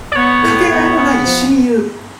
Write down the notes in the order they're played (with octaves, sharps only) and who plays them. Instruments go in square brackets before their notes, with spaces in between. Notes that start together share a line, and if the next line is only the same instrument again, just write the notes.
[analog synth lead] D5
[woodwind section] B3 [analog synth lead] C#5
[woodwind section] A2
B3
B3
F3